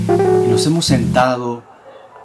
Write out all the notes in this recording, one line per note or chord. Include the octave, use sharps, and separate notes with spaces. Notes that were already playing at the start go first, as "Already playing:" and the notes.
Already playing: A2 F3 G#3
F4 G4
G4
F#4 G#4
E2 C3 F3 G#3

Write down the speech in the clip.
Y nos hemos sentado